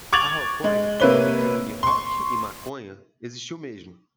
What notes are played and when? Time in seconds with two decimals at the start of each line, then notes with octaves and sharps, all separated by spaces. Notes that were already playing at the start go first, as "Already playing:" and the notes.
0.13 C#6 D6 G#6 A6 F7 F#7
0.64 G#3
1.00 C3 A#3 B4 C#5 G7
1.83 C6 C#6